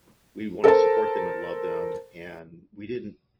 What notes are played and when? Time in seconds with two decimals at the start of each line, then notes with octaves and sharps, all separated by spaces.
0.64 A4 A#4 C5 A5